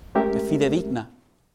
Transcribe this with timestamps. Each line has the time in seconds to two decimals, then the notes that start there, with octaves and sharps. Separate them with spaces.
0.15 G#3 A3 C#4 G4 A#4 E5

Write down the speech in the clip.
es fidedigna,